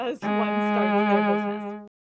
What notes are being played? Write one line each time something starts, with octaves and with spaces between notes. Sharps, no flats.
G#3